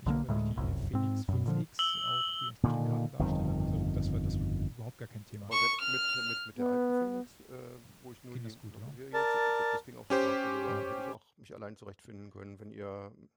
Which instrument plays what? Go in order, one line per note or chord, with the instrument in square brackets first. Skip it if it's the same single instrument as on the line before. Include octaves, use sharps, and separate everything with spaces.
[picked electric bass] B1 D3 D#3 A#3
D2 A2 G#3
F1 C2 F#2
G#2 C4
F#2 B2
A#2 D3 F3
[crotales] E6 F#7 G7
[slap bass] A#2 D3 D#3
G1 F2 D#3
[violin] C#6
F6
[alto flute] B3
[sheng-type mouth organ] A#4 D5 A5
[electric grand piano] C#4 G4 C5